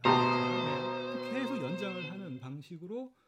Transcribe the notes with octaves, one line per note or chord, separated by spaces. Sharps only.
G#1 D2 B2 G4 C5 A#5 C6 D#6